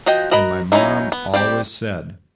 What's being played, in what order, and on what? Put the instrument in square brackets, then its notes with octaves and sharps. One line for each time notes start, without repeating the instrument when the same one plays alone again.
[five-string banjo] F3 F#4 D#5 G5
F#4 A#4 D#5 B5
F#3 G3 C#4 D#4 E4
B3
G3 C4 G4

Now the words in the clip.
And my mom always said